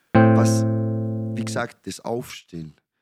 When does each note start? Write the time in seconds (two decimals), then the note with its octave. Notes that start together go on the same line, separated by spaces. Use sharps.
0.15 A2 C4 G5